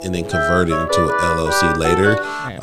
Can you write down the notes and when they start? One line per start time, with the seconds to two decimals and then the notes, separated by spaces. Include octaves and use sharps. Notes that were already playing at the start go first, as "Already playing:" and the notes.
Already playing: E3
0.13 C#3
0.31 E2 E5 G5
0.51 E2
0.70 G3 C#5 E5
0.89 C#3 B4 D5
1.08 E2 B4 D5
1.27 E2
1.46 G3 G4 B4
1.66 C#3
1.85 G2 F#4 A4
2.04 G2 D4 F#4
2.23 A3 D4